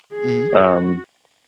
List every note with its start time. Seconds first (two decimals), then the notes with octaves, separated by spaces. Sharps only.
0.13 G#4
0.53 F#4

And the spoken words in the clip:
Mhm. Um,